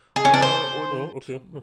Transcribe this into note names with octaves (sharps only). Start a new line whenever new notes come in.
G#4
C#4
D4
C5